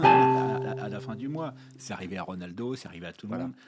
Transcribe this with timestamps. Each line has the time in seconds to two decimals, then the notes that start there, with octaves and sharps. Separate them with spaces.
0.03 C3 G4 G#5 A5